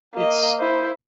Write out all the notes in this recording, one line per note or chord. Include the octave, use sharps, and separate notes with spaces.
A#3 D#5
E4 C5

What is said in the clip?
it's